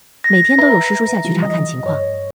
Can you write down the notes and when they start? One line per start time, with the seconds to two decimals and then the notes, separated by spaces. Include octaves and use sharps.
0.24 A#6
0.58 B4 E5 A#5
1.25 E3 F3 G3
1.43 D#5
1.85 G2 C#5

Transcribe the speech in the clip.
每天都有师叔下去查看情况，